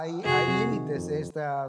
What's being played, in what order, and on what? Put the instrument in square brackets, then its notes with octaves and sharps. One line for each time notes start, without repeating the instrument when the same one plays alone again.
[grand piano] F1 [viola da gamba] F#4 G#4
[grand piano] C3
D#3
F2